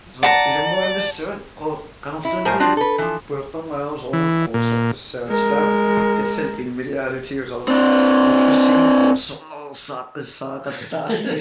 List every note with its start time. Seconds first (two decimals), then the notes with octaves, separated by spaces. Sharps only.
0.23 D5 F#5 A5 A#5
2.25 E4
2.45 A2 A#4 C5 G#5
2.60 F3 G3 D4 F4 F#4
2.77 A4 B4
2.98 E3 F3
4.13 E3
4.54 A#2
5.27 G#3 A#4
7.68 C4 D4